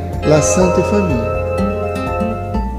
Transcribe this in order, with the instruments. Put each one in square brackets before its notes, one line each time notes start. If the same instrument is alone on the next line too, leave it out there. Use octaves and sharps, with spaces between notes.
[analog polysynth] G#4 C5 D#5 E6 E7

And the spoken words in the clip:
la Sainte Famille.